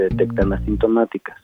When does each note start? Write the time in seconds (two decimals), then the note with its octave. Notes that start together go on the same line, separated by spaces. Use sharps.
0.11 A#2
0.41 A#1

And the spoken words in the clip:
detectan asintomáticas,